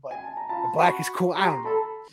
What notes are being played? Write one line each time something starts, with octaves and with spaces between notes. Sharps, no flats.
G#5
A5
A#5
F4 A5 B5
F#4 B5 C#6
G4 A#5 C6
A4 A5 B5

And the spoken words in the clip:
But a black is cool. I don't know.